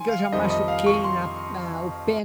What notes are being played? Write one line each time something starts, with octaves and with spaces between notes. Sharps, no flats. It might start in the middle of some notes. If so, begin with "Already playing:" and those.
Already playing: D#3 G#5 C6
F5
F2 D#3 G3 C4 D#4 D#5
D#5
F5
C#6
C6